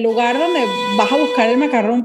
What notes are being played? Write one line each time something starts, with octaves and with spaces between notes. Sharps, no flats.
B4